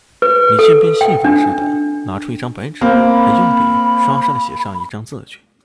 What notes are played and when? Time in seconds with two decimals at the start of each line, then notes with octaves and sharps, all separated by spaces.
0.22 B4
0.59 A4
1.01 G5
1.24 D4
2.81 A#3 C4 B5